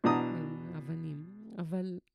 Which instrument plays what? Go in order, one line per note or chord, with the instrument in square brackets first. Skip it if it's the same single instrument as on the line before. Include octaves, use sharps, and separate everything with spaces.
[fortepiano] B2 E3 D4 A5 A#5 D#6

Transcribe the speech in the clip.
אבנים, אבל